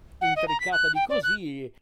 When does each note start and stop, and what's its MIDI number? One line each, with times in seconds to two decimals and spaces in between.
0.21 0.34 78
0.36 0.47 75
0.48 0.59 82
0.60 0.69 95
0.72 0.92 90
0.95 1.04 79
1.10 1.20 74
1.23 1.34 90